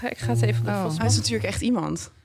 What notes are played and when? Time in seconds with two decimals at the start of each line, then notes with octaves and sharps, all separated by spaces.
0.22 A#2
1.03 G#2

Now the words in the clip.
hè? Ik ga het even... Oh. volgens Hij is natuurlijk echt iemand.